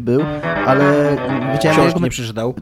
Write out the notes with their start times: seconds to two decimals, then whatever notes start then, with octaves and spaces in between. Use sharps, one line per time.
0.19 D3
0.43 E2 E3
0.55 G2 G3
0.68 G2 G3
0.80 F#2 F#3
0.92 D3
1.05 C#3
1.17 B2
1.29 G2
1.41 A2
1.66 G2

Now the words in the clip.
był, ale mm, widziałem nie przeczytał.